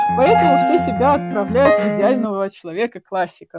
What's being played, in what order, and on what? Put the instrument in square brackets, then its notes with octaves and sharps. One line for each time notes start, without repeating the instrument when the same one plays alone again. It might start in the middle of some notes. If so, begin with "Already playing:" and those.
Already playing: [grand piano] G#5
[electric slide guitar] F2
[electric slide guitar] F2 [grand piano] F5
[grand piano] G#5
[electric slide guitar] F3 [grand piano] F5
[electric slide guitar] C4
F2
F2
F3
C4
F2
[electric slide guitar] G#4 [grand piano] D#5
[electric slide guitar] G#3
C4